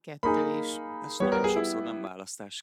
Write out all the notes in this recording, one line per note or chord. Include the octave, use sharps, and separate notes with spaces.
A#3 D#4 G#4 B5
G3 B3 G4 C#5
A#4
G#4
E4